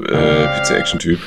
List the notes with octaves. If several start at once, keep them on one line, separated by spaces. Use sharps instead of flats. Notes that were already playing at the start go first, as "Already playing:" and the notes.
C#2 C4 G4 D5 F5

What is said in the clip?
äh, PC-Action-Typ,